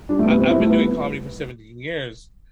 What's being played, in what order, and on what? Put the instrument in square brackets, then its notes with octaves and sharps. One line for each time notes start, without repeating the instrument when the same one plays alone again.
[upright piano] G3 D4
A3
B2
B3
B2 C4
E4
G3
A3
G3 B3